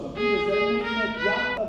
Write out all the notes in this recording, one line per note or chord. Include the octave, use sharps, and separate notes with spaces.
G#4
G#4
A#4
B4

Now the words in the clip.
famílias é uma imediata